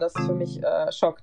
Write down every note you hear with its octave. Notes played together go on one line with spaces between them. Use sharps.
C3 D#3 G#3 C4 F4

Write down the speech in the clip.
Das ist für mich äh, Schock.